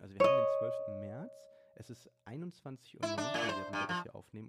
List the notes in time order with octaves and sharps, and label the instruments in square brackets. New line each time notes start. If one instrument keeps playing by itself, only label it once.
[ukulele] C#5 D#5
[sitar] E4
D4
A2
C5
G2
F3